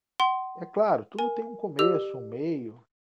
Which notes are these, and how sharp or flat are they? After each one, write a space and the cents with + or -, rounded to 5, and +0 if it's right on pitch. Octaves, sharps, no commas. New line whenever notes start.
F#5 +35 C6 +0
A#4 +5 G#5 +0
G4 +0 D5 +40 E6 +5